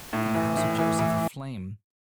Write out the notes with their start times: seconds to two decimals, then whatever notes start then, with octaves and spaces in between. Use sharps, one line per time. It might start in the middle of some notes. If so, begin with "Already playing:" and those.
0.13 A2
0.35 E3
0.57 A2
0.78 E3
0.99 E3